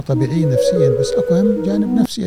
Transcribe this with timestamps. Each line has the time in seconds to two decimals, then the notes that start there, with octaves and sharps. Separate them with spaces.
0.13 D#4
0.41 B4
0.55 C#5
0.66 B4
0.76 G#4
0.87 A#4
0.98 B4
1.41 A#4
1.56 D#4
1.70 D#4
1.84 B3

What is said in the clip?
طبيعيين نفسيا بس أكو هم جانب نفسي